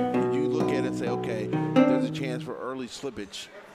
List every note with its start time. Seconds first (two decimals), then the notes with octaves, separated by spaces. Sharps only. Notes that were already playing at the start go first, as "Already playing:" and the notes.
Already playing: B1 B3
0.14 B2
0.60 B1
1.07 B1
1.53 D#3
1.76 C4 D4